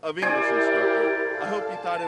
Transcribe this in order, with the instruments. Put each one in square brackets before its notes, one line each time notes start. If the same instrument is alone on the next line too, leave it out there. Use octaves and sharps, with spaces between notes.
[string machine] E4 G4 A#4 [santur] C5 D5 G#5
[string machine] A4 F5
A5